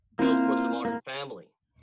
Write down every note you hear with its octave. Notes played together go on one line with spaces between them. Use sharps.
A#3 C4 E4 F4 C5
A#3